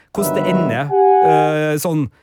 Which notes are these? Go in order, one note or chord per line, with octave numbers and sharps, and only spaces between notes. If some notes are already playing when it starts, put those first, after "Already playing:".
G1 G2 D#3 F#3 B4 E5
G4 F#5 G#5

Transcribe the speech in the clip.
hvordan det ender uh, sånn